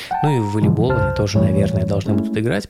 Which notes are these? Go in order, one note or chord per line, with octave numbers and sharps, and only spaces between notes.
F#5 G5 A5
A#5
F#2 B2 D3 E3 F3 G#3
C2 F2 C#3 C5 A5 F6
D#2 A2 E3 G3 C#5
G#3 A3 C#4 E4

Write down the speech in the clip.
Ну и в волейбол они тоже, наверное, должны будут играть,